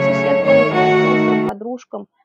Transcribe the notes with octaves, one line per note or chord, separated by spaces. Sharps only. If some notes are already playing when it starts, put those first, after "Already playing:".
Already playing: C#3 F#3 A3 C#5
D#3 A3 C#5
F#4